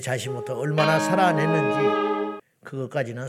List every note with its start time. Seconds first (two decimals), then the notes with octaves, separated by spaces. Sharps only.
0.25 G#4
0.78 G#3 D#4 C#5
1.35 G#4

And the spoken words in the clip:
자신부터 얼마나 살아냈는지 그것까지는